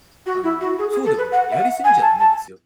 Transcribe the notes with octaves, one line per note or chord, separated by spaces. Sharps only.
F#4
E4
F#4
G#4
G#4
A4
B4
F#5
E5
F#5
G#5
A5
A5